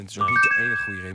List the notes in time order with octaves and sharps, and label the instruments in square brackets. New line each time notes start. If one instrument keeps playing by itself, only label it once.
[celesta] D6
C#7
G6
E7
G#6